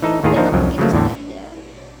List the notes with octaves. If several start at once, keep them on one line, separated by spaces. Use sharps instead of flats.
E3 D#4 A4
D#2 A2 D#3 F4 G#4 A#5
F3 A#3 C4 D4 D#4
C2 F2 F3 F#3
C#3 F3 F#3 A3 A#3
E2 A2 D3